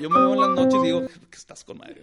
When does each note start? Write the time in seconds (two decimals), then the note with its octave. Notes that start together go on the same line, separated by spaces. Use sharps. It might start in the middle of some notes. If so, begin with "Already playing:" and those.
0.11 D6
0.15 C4 D#6
0.38 C#6
0.44 D6
0.58 C4
0.72 C6